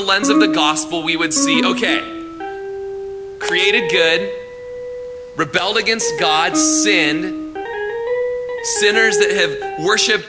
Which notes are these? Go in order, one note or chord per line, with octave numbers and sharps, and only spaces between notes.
C#4
D#4
C#4
B3
E4
G4
G#4
G#4
A#4
B4
A#4
G#4
G4
D#4
G4
A#4
G#4
A#4
B4
B4
A#4
G#4
G4
G#4
G4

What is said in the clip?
lens of the gospel, we would see okay, created good, rebelled against God, sinned, sinners that have worshiped